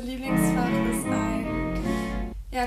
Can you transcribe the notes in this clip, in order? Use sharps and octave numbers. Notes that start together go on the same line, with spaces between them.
D3 F3 G#3 C4 D#4
C#3 F#3 A3 C#4 E4
G#2 F3 G#3 C4 D#4
F2 C3 F3 A#3 D#4
B2 F#3 A3 C#4 F4